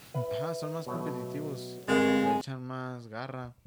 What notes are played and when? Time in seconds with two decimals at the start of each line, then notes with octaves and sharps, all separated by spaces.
0.14 E4 B4
0.87 B2 F#3 A3
1.88 G1 G#3 C4 A#4 F5
2.23 G#5